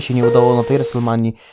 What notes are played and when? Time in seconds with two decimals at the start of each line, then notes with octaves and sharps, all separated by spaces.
0.23 A#4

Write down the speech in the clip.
się nie udało na tej WrestleManii